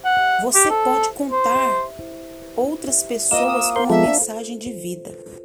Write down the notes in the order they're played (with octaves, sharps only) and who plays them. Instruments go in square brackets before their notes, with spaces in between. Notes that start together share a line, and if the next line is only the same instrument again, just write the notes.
[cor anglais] F#5
G4
A4
C5
[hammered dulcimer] A#3 [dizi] D#5 [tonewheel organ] E6
[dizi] D#6
[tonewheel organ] A#4 C5 C6
[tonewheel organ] F3 G#3 A4 [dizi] E5
[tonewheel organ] D4